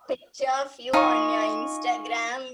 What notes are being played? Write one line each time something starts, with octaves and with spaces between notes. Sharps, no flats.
D#4 F4 F5 G#5 C#6